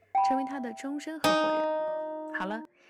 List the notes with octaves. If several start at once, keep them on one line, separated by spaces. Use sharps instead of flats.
G5 B5
D#4 G#5 D6